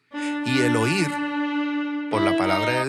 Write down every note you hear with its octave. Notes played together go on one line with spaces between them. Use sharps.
D4
D4
D4
E4
D#4